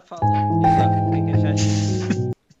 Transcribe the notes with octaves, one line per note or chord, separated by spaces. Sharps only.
G#2 G#5
E3
G5
G#2
E3
G#2
G#2
F#3
B2